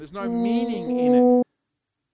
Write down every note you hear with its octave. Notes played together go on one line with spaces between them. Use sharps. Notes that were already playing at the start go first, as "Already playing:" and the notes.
A#3
B3